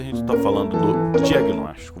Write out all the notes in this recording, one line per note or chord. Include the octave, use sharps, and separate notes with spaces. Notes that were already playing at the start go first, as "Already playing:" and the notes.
A#2
C#4 A#4
A3
E3 A4
E3
C#4 A#4
C#5
A3 A#4